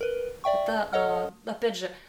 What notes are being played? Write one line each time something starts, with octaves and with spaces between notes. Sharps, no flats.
A#4 B4
D5 E5 G5 C#6
A4 C#5 D#5 F#5 F6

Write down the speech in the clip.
Это, а, опять же,